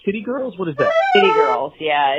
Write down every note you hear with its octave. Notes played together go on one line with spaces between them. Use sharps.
D5
E5
G5
F#5
A4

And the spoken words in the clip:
City Girls? What is that? City Girls, yeah.